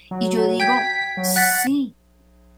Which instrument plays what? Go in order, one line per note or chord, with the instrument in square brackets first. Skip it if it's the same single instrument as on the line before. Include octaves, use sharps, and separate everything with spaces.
[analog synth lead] F#3
F#3
[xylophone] G5 G6 G#6 [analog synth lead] B6
[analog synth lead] F#3
[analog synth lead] F#5 [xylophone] F#6 A6 B6